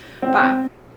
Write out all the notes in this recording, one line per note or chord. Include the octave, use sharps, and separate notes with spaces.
C4